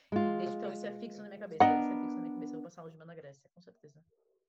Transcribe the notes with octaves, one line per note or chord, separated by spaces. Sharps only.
G#3 F4
B3 D4 A#4 D#5 F#5